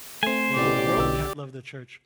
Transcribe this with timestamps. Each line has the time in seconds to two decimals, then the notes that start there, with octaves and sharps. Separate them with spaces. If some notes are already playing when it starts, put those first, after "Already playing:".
0.23 A3 C4 C5 G#5
0.54 A1 B2 G4 D5
0.97 B1 D3 E6